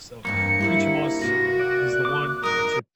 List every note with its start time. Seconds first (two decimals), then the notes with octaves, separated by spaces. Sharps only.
0.25 E2 G2 A#3 C4 D#4 C#7
0.60 E4 G4 B4 C5
1.21 C3 A#3 F#4 B4 A#6
1.60 D5 F#6
2.05 D6
2.44 F#2 D#4 A#4 D#6